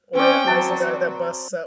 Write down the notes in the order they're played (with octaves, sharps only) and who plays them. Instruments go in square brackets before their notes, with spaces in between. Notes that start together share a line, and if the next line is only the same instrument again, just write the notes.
[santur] C4 D5 [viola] C#4 G5
[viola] F#3 [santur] A5 A#5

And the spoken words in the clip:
oraya Isengard'a bassa